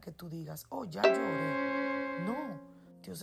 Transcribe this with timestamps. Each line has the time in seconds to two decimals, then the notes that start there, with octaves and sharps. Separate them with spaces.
1.04 C#4 G4 C5 E5